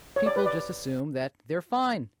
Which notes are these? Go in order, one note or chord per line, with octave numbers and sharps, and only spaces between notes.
C#5
D5
B4
D5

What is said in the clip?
people just assume that they're fine.